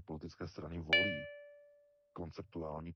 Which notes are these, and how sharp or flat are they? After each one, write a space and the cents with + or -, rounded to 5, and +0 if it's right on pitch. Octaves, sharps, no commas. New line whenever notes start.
D5 -20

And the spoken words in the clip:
politické strany volí. Konceptuální